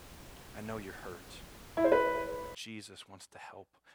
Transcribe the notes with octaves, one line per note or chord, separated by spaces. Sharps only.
E4
C5
B4